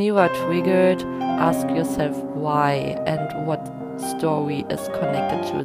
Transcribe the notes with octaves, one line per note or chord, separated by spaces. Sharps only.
C3 C5
F2
F3
C4
C3
G5
F2 F5
D#5
C#3 C#5
C#2
G3
C#4
C#3
C#2
C3 D#5
C2 D#5
D#3 F5
C2
C3
C2
G3 G5
G2
A#3
D#4
C#5
G3 D#5
F5
G2
G5
F3 G#5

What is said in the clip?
you are triggered, ask yourself why and what story is connected to